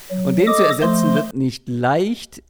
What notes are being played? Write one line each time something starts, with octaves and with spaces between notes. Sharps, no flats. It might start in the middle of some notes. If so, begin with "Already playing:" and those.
F#3
A4 D#5 D6 D#6
F3 A3 C5 C6